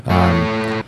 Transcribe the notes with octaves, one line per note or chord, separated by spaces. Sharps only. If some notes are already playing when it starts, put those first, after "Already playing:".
A3 C#5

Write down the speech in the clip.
Um,